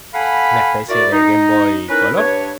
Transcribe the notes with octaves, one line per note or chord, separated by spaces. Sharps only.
A4 F5 F#5 G#5 B5
E4 F#4 A#4 D5
D#4
C#4 D#4 E4 A#4 B4
G2 D4 B4 C#5